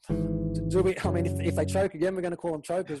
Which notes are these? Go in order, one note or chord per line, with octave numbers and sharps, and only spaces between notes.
G#1 G#2 E3
F#2 C#3 F#3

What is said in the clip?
do we? I mean, if, if, they choke again, we're going to call them chokers.